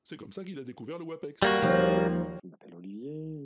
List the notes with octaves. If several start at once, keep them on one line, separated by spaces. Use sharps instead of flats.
G3 A#3 F#4
D#2 F3